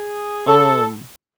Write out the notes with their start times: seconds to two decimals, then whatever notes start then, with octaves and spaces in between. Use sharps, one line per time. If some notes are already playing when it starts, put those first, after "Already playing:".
Already playing: G#4
0.47 A4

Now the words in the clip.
um